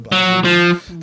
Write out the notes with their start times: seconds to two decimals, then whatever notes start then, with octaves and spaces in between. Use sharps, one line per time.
0.12 F#3
0.44 F3